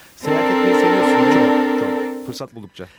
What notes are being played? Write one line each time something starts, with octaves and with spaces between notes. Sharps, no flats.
C4 D4 A4 A#4